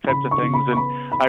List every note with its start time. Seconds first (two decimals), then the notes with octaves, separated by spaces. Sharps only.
0.08 C#3 B5
0.31 C#6
0.42 C#3
0.54 B5
0.72 C#6
0.76 B3 B5
1.12 B5